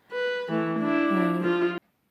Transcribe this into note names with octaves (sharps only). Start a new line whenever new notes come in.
B4
E3 A3
D4 E4
F3 F4